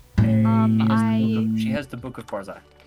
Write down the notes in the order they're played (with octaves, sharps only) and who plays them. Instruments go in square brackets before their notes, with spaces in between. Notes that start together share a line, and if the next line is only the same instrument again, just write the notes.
[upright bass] A2